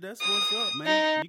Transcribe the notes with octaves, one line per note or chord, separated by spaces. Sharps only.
D#6
D#4